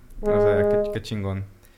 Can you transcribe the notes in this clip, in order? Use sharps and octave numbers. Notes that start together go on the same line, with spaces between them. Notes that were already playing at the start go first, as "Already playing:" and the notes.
G#3
G#3